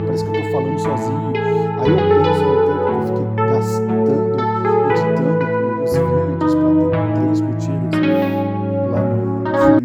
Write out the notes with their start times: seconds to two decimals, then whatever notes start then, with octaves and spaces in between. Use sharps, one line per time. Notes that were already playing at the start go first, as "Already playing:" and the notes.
Already playing: G#2 E3 A4
0.34 A4
0.85 A2 E3
1.35 G#4
1.85 F#2 D#3 F#3 B4
1.98 G#4
2.11 A4
2.24 B4
2.87 A2 F#3
3.38 A4
3.88 A2 F#3
4.38 A4
4.65 G#4
4.90 A2 E3 B4
5.41 B4
5.91 F#2 C#3 E3
6.41 D#4
6.92 A2 E3
7.93 G#2 F#3 D#4
8.03 C#4
8.22 C#4
8.95 A2 F#3
9.45 D#4
9.54 C#4
9.61 D#4